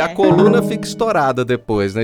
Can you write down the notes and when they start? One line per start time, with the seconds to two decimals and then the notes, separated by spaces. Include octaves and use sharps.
0.23 D#4
0.31 D#3
0.38 G#3
0.46 G3